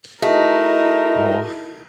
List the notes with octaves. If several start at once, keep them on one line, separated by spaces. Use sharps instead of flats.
A3 D#4 E4 F#4 G#4 A#4 D#5